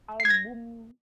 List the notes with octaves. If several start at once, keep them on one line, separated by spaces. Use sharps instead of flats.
C7
G#6
A#6